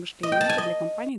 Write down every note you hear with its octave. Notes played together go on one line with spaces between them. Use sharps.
D#5
G5
A5
G#5
D#5